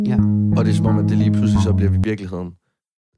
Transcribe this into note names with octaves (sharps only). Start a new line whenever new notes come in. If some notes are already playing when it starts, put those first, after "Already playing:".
Already playing: G#3
G#2
E3
G#2
G#3
F#2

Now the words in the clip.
Ja. Og det er som om, at det lige pludselig så bliver virkeligheden.